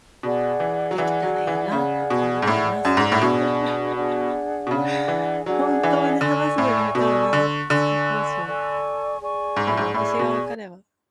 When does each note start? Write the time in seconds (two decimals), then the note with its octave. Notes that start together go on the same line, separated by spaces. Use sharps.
0.23 B2 G#4 D5 F#5
0.60 E3
0.91 F#3
0.97 E3 G#4 D5 F#5
1.23 F#3
1.47 E3
1.72 C#3 G#4 D5 F#5
2.10 B2
2.42 G#2
2.47 A2 G#4 D5 F#5
2.85 F#2
2.97 G#2
3.12 A2
3.21 B2 D4 G#4 D5 F#5
3.96 D4 G#4 D5 F#5
4.67 B2
4.71 C#3 D4 G#4 D5 F#5
5.08 E3
5.46 F#3 D4 G#4 D5 F#5
5.83 E3
6.21 D3 A4 D5 G#5 C#6
6.58 A2
6.95 B2 A4 D5 G#5 C#6
7.33 D3
7.70 D3 A4 D5 G#5 C#6
8.45 A4 D5 G#5 C#6
9.19 G#4 D5 G#5 C#6
9.56 G#2
9.67 A2
9.77 G#2
9.94 A2 G#4 D5 G#5 C#6
10.19 B2